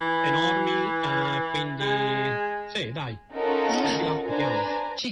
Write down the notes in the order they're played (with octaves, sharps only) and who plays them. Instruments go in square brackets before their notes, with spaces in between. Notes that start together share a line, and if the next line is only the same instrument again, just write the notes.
[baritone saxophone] E3
G#3
[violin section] C#4 D#4 F4 A4 A#4 F#5
D4 B4 C5 G#5 A#5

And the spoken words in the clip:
enormi, uh, quindi sì, dai, non ci lamentiamo. Ci